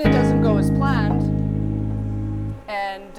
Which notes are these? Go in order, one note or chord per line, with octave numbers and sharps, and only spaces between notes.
G#1 D#3 G#3 C#4